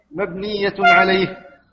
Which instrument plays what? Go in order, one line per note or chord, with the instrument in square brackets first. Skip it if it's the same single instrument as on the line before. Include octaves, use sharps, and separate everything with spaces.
[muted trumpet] F5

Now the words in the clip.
مبنية عليه.